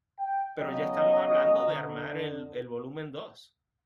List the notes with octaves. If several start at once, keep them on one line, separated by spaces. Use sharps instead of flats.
G5
B1 C#3 F#3 D#5
D3